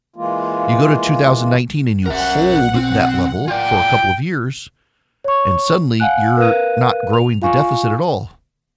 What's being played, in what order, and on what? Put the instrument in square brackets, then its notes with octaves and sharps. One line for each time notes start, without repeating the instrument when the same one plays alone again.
[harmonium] E3 G#3 A#3 F4
[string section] B1 F#5 [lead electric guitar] A#4 E5
[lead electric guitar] C4
[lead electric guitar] F4 D5 [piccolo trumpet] G5
[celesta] C#5 C#6
F5 F#5 G#5 F#6
A#4 B4 F5 F#6 D#7
F7
F4 F5 G#5 C#6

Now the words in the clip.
You go to 2019 and you hold that level for a couple of years, and suddenly you're not growing the deficit at all